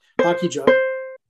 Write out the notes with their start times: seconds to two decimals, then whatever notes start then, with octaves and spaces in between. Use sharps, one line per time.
0.19 C5
0.67 C5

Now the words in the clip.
hockey job